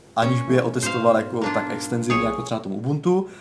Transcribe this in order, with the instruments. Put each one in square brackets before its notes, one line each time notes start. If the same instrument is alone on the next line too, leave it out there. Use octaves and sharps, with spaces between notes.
[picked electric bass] A#2 [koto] C#4
[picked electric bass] E3 G#3 A3
[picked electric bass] G#2 B2 [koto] C5 F5
[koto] A#3 D4 F4
[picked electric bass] B1 G#3 [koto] G#4 C#5